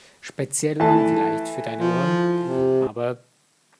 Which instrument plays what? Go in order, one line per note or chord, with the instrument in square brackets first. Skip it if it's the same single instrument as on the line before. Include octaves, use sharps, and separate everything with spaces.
[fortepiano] E3 A3 A5
[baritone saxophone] F3
C3